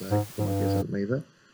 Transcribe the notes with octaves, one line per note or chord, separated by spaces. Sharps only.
G#2
G#2
G2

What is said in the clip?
ΑΕΚ, τον Ματίας Αλμέιδα.